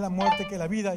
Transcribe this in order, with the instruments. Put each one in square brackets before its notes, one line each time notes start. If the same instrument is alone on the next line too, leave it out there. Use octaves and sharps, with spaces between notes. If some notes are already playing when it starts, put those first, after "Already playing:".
[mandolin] F4
A5
D5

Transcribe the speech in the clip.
la muerte que la vida.